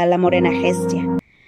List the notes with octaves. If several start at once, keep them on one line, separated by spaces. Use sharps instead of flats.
G2 F3 C4 A#4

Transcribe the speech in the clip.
a la morena Hestia.